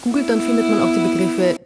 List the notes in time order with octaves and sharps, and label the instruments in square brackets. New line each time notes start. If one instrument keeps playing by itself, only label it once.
[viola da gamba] B3 E4